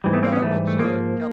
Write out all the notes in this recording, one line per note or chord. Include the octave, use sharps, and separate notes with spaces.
G#2 E3 G3
A3 B3
A#3 C4
B3 C#4
G#2 E3 G3 A3
A3
G#2 F3 G#3 A#3